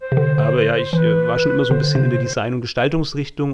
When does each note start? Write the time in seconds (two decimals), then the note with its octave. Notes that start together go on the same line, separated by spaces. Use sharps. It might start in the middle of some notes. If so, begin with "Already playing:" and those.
Already playing: C5
0.12 C3
0.17 D3
0.93 E3 C5
0.98 B4
1.70 D3 C5
1.95 C3